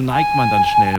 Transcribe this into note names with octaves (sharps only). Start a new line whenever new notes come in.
G#5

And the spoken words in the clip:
neigt man dann schnell